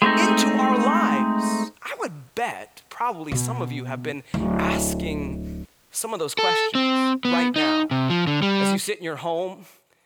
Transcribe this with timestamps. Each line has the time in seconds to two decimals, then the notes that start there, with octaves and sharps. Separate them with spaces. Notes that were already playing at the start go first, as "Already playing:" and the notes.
0.02 G#3 A3 C4 D#4
3.32 B2
4.34 D1
6.39 A4
6.75 C4
7.25 B3
7.56 D#4
7.91 C3
8.10 F3
8.27 D3
8.42 G3